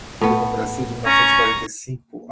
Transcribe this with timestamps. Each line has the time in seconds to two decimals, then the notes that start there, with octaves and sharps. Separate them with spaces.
0.21 A2 B3
1.06 C#4 A#5 C#6